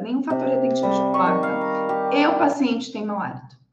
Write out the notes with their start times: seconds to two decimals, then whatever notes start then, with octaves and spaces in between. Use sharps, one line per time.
0.30 C3
0.83 G3
1.14 C#6
1.26 D#3
1.43 F5
1.61 A#5
1.89 G4
2.24 G5